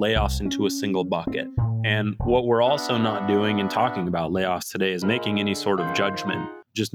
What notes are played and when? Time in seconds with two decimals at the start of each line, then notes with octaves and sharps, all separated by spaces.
0.16 C2
0.45 C#4
1.27 C4
1.57 A2
2.19 D#1
2.65 B3 D4 F#4 E5 F#5
5.02 A#2 G#3 C5 B5 F6
5.28 D3
5.78 C#2 D#3 F5 C6 G6
6.11 F3
6.27 D#4 F4 G#4 F#5